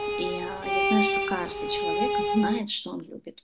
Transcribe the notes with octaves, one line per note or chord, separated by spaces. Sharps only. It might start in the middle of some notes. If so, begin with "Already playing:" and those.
Already playing: G#4
G4
G#4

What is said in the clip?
И а, я знаю, что каждый человек знает, что он любит.